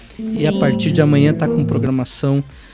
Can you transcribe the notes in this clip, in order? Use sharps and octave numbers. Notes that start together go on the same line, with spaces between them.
A3
A3
C4
A2
F3
A3
E3
A#3
A2